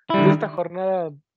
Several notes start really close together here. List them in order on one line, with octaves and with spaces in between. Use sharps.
E4 G3 D3 D#3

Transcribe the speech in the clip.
de esta jornada,